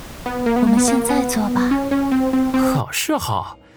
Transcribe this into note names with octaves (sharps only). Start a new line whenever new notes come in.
B3
A#3
B3
A#3
B3
A#3
B3
C#4
C#4
C4
C4
C4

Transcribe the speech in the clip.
我们现在做吧。”好是好，